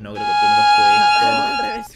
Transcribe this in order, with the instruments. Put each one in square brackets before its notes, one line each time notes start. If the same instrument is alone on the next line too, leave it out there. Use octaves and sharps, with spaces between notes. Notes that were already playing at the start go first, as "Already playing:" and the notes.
[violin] G#5 F6